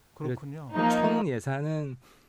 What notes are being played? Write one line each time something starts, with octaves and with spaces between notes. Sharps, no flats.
F3 A#3 D#4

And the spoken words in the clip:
그렇군요. 총 예산은